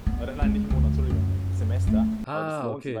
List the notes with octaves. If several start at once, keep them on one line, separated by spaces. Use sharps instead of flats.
B3
G#3
D2
F#2
A3